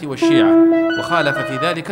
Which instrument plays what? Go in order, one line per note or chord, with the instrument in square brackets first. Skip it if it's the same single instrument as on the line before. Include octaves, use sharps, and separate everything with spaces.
[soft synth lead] E4
E5
F#6
D#5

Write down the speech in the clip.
والشيعة وخالف في ذلك